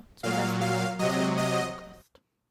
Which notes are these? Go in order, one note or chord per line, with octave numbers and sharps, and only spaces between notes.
A#2 F#3 F5
F5
C3 F#3 D#5
D#5